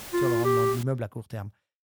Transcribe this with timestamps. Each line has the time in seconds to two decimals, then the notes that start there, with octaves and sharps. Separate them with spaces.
0.13 F4
0.45 G4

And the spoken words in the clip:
sur le rendement de l'immeuble à court terme.